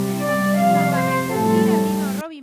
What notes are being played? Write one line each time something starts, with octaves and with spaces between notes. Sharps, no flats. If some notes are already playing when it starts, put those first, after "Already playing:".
Already playing: C3 G3
D5
C3 F3 F5
C5
A2 G3 A4